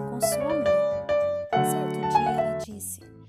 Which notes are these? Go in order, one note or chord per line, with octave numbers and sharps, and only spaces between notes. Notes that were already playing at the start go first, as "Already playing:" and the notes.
Already playing: C#3 G#3
E5
D5
C#5
D5
D5
D5
D3 F#3 A3 F#5
A5
G#5
F#5
E5